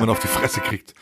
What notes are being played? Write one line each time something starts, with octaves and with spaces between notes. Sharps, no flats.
C4 E4 B4
C4 E4 B4